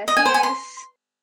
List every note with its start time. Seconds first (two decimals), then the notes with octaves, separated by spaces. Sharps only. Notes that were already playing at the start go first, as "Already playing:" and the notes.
0.08 D#5
0.17 G#5
0.25 C5
0.34 G#5
0.43 C6